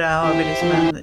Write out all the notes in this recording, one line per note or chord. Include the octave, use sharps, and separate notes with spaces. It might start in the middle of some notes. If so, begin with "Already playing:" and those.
E3 E4 G4 C5 E5
F3
E3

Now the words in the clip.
har vi liksom en